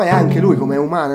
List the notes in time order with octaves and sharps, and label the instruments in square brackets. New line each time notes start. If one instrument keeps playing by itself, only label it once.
[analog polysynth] C#3 F#3 G3 A3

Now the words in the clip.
è anche lui come è umano,